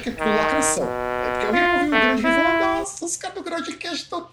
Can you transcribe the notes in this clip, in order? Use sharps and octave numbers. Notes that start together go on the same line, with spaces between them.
D#3
B2
F4
A3
E4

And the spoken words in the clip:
que é tudo lacração. É porque alguém vai ouvir o grande e falar: nossa, os caras do Groundcast estão